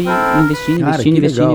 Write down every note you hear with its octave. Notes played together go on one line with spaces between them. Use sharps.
C4 E4 A4 A#4
B4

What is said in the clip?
e investindo, Cara, investindo, investindo, legal.